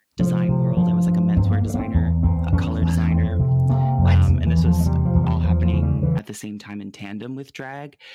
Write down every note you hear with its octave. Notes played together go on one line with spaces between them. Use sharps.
C3 F3
C3
G2 F3
G2
G2 C4
A#3
G2
A#3
C4
E2
E2 C4
E2 C#4
E2
F2 C4
C3
C3 A#3
F2
E2
E3
E2
F3
G#3
C3 G3
F3
E2
G3
E2 F3
F3
C#3
G3
C#3 E3